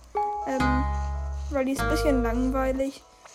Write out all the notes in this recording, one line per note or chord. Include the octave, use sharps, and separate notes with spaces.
G#4 G#5
C#2 G#3
G#1 A#3